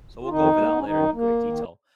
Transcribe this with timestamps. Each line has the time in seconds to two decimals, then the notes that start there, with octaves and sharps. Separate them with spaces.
0.24 F4
0.29 F2 D#3 D#4
0.55 G#3
0.62 A#3
0.70 B3
0.77 C#4
0.85 F#2 D#3 D#4
1.13 A#3
1.45 D#3